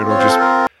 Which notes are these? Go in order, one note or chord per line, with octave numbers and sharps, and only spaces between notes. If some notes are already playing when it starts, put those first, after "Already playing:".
Already playing: C4 F4
C#5
C5
A4
A#4